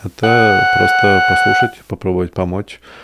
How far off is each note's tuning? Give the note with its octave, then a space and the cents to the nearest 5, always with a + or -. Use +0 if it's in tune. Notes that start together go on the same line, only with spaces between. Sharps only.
F#5 +0